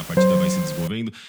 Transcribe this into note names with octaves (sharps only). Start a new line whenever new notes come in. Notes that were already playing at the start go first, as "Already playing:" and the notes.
F#3 C5